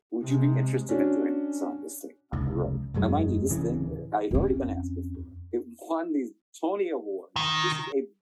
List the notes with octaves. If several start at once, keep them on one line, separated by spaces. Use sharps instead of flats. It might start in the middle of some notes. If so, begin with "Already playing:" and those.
C3 G#3
C#4 D4 F#4
F1 C#2
E1 F#2 F#3 G#3
D1 C#3 E3
F2 C#4
D#3